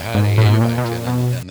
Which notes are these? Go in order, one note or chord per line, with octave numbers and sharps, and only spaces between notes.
G#2
A2
G#2
A2
A#2
B2
A#2
B2